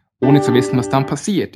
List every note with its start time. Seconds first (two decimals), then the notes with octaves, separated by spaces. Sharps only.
0.23 D4 G4
0.47 D4